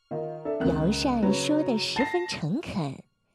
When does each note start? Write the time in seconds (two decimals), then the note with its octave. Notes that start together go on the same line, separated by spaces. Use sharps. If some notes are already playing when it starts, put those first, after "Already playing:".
0.11 D#3 F4 D#5
0.45 D4 A4 E5
0.60 C#2 F#2 D#3 F#6
1.23 C#3 F#3 B4 C#5
1.96 A5 A6 A#6 C7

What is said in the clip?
姚善说的十分诚恳。